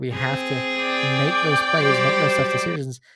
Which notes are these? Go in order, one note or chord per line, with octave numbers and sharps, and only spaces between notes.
C4 G#4
D5 G5
F#3 G3 C5